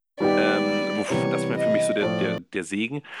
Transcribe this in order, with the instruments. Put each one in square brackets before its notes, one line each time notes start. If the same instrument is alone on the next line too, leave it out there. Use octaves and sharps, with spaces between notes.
[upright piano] D#3 G3 B3 D#4 G4 [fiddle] D5
[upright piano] C3 E3 G3 B3 [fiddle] C#5
[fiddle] D#5
[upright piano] A2 F3 A3 [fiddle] D5